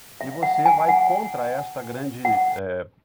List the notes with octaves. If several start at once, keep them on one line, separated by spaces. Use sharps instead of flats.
E5
F#5
G#5
F#5
F#5